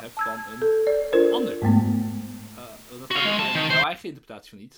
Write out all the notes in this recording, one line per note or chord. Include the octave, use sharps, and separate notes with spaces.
A5 E6 G#6
A4
D5
D4 F4 A#4 C5
G#2 G#3 A3 B3
F#4 F5
G#3
A5
D#3
C5